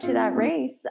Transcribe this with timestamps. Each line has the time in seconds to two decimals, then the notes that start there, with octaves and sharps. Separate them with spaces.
0.03 C4 F4
0.34 A#3 D#4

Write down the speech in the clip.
to that race,